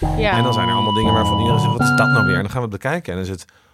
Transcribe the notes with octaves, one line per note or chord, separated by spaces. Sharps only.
F1 D#3
A#2 B5
F2 G#2
A#2 D3 F#3
C#3 B3 F6